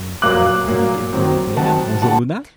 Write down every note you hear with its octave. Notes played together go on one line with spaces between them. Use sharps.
A#2 F#3 A#3 D6 F#6
A#2 F#3 A#3
D#3 F#3 C4
D#3 F#3 C4 F#5 A5
D3 G3 F#5 A5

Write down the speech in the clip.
pour notre chronique hebdomadaire. Bonjour Luna.